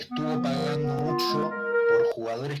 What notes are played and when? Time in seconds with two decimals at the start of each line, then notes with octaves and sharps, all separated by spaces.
0.11 B3
0.35 F3
0.57 A#4
0.81 B3
1.05 F4
1.28 G#3
1.51 A#4
1.74 A#4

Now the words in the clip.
estuvo pagando mucho por jugadores